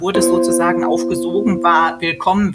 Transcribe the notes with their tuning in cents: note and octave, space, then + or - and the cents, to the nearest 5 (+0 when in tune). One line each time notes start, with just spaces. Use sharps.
B3 +0 E4 +45 C5 -5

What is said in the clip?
wurde sozusagen aufgesogen, war willkommen.